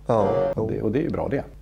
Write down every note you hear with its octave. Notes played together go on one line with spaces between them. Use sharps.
E2 C#3 F#3 A#3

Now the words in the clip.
Ja, och, det, och det är ju bra det.